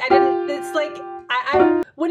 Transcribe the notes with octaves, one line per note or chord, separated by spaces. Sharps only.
F4 G4
F#4
D#4 F4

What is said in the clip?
I didn't it's like I, I when